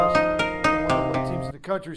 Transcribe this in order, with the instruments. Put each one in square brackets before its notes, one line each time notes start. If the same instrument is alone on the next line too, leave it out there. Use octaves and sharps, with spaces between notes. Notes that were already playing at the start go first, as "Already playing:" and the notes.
Already playing: [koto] F3 [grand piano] D#5 F5 D#6
[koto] D#4
A#4
D#4
C3
C3